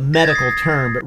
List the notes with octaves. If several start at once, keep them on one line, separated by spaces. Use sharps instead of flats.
A#6
A6
G#6
D#6
C7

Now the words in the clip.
medical term, but